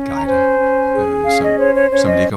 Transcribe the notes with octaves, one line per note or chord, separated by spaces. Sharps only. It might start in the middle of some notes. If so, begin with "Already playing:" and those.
Already playing: C#4
A#5
C5 G#5
C#4
G#4
C#4 F5
D#5
C5 C#5
C#5
C#4 C#5
D#5